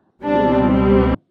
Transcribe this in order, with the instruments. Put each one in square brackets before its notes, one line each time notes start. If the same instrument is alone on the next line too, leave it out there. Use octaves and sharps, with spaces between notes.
[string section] C#2 B2 G3 C4 D4